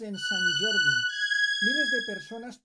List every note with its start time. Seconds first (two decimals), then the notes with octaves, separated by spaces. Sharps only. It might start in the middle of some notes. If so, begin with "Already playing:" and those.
0.13 F#6
1.07 G#6